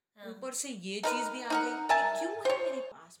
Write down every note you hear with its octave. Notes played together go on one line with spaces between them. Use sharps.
D#4 A#4 B4
D#4 A#4 F#5
A#4 E5 G#5 A5
C5 C#5